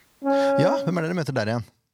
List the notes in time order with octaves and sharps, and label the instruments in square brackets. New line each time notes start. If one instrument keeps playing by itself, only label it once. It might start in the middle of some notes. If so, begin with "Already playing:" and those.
[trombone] C#4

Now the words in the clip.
Ja, hvem er det dere møter der igjen?